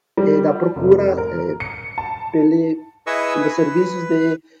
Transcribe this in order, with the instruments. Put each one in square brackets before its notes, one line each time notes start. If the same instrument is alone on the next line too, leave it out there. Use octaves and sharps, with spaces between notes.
[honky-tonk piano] G3
F1
A#4
C#7
A5
[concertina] E4 G#4 B4 D#5 C#6 E6
B4